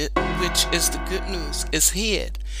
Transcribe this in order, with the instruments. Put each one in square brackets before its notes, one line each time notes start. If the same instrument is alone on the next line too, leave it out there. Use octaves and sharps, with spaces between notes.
[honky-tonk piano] C#2 E3 F#4 C5 C#6 B6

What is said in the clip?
which is the good news, is hid,